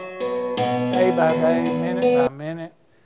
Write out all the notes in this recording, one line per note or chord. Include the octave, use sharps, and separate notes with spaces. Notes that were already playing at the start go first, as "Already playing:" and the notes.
Already playing: F#3
B2
B2
B2
E2
E2
B3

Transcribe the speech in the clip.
day by day, minute by minute,